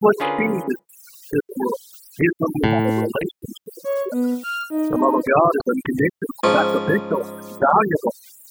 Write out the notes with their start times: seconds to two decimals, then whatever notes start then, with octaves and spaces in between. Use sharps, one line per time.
0.20 D3 C#4 F4 G#4 A#4 B4
2.64 A2
3.84 C#5
4.12 B3
4.43 F6
4.70 D#4
6.44 G#2 F3 C#4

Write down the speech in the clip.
what changes this world. Is when we have a relationship The love of God is unconditional, sacrificial, valuable.